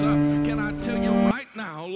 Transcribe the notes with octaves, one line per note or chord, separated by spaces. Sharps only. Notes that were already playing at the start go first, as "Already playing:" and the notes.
Already playing: D3
G3 A#3